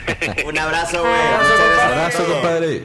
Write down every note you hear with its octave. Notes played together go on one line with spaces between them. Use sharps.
A#3
D5